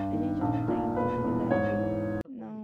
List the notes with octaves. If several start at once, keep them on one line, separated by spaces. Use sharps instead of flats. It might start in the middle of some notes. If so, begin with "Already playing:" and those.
Already playing: G2
D#3
A#1
A#2
E1 B4
E2
G#2 C#5
E3